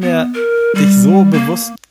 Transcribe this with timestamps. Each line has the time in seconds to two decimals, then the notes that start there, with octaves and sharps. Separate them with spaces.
0.02 B3
0.34 A#4
0.75 G3
1.33 A#3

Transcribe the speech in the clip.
mehr dich so bewusst